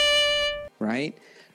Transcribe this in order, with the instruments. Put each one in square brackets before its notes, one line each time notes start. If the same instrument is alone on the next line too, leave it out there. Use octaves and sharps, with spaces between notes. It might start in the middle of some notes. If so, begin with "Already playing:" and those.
Already playing: [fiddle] D5